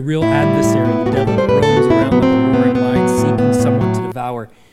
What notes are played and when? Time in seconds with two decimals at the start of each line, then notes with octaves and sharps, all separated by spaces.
0.21 A2 E4
0.42 G3
0.64 A2
0.85 B3
1.06 A2 F#4
1.13 A4
1.17 G4
1.27 G3 A4
1.38 C5
1.49 A2 B4
1.62 A4
1.69 B3
1.77 F#4
1.90 A2 E4
2.01 C4
2.12 F#3 B3
2.23 C4
2.32 A2
2.53 B3
2.75 A2 B3
2.96 F#3
3.18 A2
3.38 B3
3.59 A2
3.81 F#3